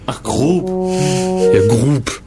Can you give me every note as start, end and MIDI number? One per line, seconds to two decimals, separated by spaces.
0.25 0.53 45
0.62 1.63 54
1.40 1.76 70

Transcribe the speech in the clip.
Ach, grob. Ja, Grub.